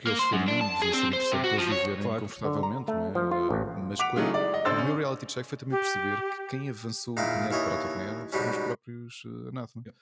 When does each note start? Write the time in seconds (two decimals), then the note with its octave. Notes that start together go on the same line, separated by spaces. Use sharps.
0.07 A#3
0.19 C5
0.33 F#2
0.48 D4
0.61 A5
0.82 G#4
0.94 C4
1.13 C5
1.32 C3
1.44 F#4
1.59 F3
1.72 C#5
2.44 D3
2.63 A#5
2.88 A3
3.15 F3
3.31 F4
3.51 A1
3.99 F#5 D6 B6 D7 F7
4.16 C#3 E3 F#3 A3 D#4 G#4
4.34 G#3 D5
4.54 D#5
4.65 A1 D3 D4 C5 E6 A6
4.78 C#4
5.71 G4
7.17 E2 A#2 D#3 F5
7.51 D#2 E3 C#5 D#5
8.32 G#2 B2 G3 C#4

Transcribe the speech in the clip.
que eles fariam devia ser interessante para eles viverem Claro. confortavelmente, não é? Eh, Mas quando o meu reality check foi também perceber que quem avançou o dinheiro para a turnê eram- foram os próprios eh, Anathema.